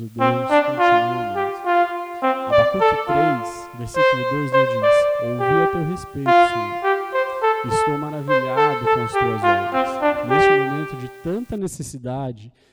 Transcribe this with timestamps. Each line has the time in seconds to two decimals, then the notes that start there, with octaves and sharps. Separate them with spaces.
0.20 C4
0.50 D4
0.79 F4
1.36 G4
1.65 F4
2.22 C4
2.52 D5
2.81 A4
3.09 F4
3.96 C5
4.53 C5
4.83 D5
5.40 G4
6.27 F4
6.84 G4
7.14 C5
7.42 A4
7.70 A4
8.29 C5
8.57 A4
8.85 A4
9.14 G4
9.43 F4
9.73 C4
10.01 D4
10.30 G4